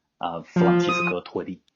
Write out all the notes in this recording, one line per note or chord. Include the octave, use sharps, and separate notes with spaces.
F3
D#6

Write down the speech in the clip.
呃弗朗西斯科托蒂。